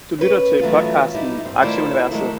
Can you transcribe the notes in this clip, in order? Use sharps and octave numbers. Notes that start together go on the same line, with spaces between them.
C#4 B4
E3 F#3 A3 B3 C#4 F4
G3 D#4 E4
G2 C4
D#3 A3 E4 F4 C5 D5
D#3 F#3 G#3 A3 E4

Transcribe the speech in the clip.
Du lytter til podcasten Aktieuniverset.